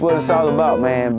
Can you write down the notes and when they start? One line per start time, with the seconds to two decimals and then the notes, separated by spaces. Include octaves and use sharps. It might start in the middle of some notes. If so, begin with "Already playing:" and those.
0.09 C3 A#4
0.28 A#3 A4
0.47 A#3 B4
0.67 F3 B4
0.86 C3